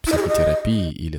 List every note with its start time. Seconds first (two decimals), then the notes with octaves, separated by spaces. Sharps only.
0.07 E4
0.12 D#5
0.17 G#4
0.22 G4
0.28 D#5